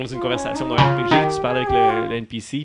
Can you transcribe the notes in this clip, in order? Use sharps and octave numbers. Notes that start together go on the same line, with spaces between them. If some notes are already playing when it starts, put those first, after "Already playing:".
F4
C#4
D#4
G4
C#3 F4
D#3 G4
G#4
G4
F4